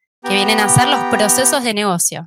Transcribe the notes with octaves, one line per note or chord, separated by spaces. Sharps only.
B3 G4 G5 A#5